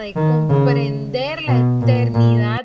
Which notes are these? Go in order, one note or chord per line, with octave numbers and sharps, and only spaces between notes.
D#3
C#3
B2
A#2
A#2